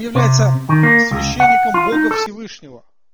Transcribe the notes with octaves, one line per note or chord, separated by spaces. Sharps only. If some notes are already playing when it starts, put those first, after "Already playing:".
C3
D#3
A#3
C#2
F#5
F4
D#4
A4